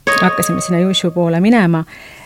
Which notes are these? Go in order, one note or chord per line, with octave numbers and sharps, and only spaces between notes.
C#5 D#5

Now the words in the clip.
hakkasime sinna Yushu poole minema